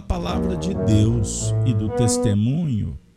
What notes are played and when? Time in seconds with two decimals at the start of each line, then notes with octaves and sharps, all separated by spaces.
0.25 D#2
0.73 F#2
1.05 A#1
1.37 A2
1.90 B3